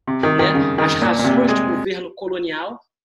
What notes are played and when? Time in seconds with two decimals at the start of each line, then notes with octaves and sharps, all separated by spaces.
0.07 C3
0.23 D#3
0.39 D#3
0.54 C#3
0.78 D#3
1.02 A#2
1.19 A#2
1.24 C3
1.49 G#3